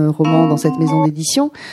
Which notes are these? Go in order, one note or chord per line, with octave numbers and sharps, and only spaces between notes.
A3 B3 C#4 E4 A#4 F5
C4 F#5
C#5 A5 C#6